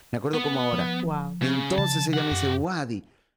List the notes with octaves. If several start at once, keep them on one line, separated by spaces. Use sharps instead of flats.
B3
F3
C#3
C#3 F3 A5
G4 F#5
F#2